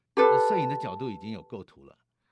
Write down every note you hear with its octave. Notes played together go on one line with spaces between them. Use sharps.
G4 A4 B4